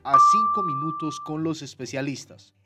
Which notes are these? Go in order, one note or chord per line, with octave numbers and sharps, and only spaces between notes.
D6